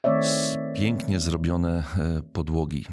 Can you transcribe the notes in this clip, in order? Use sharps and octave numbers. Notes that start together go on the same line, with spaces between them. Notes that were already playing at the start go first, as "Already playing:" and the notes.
D#3 A3 C4 C#5 D5 E5